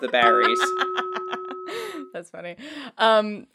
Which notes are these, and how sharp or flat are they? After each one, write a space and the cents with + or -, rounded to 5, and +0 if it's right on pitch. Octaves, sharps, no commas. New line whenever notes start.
F#4 +0 E6 -40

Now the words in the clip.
the Barrys. That's funny. Um.